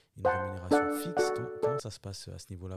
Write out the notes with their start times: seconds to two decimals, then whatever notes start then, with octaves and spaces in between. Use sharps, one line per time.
0.25 C5 F#5 A5 C6
0.71 D4 A4 D5 F#5
1.17 F#4 A4 D5 F#5
1.63 A4 D5